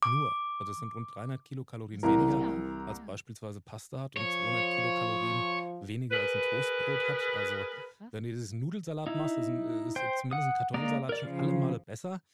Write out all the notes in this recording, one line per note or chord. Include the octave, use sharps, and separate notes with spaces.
D6
C2 E3 A#4
F3 C#5
G#4 A#4 B4
D#4 E4
C5 G5
F#5 D#6
G#3 A#3 D5 A#5 D#6
A#4 D5
C#3 F3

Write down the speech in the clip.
Nur. Also das sind rund 300 Kilokalorien weniger ja. als ja. beispielsweise Pasta hat und 200 Kilokalorien weniger als ein Toastbrot hat. Also Ach, wenn du dieses Nudelsalat machst, ist, ein, ist, zumindest ein Kartoffelsalat schon alle Male besser.